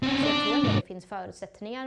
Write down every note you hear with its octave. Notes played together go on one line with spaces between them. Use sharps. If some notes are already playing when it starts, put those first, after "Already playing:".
C4 C#4
D4
G#2 A#3